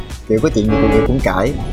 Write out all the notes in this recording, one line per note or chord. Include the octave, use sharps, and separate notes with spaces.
D3 C#4